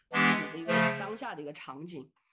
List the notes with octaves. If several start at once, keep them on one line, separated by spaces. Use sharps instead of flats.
E3 G#3 B3 D4 G4
C#3 F3 A3